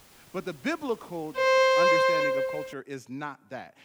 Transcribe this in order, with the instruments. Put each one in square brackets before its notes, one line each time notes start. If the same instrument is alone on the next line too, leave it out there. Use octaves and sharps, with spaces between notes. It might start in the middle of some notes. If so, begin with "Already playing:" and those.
[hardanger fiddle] C5